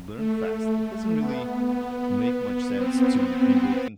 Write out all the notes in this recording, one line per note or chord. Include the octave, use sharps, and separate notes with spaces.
A3
B3
B3
C4